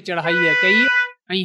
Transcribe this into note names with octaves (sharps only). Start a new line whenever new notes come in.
B4